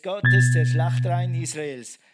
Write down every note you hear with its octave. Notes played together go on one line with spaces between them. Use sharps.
B2 G#6 A6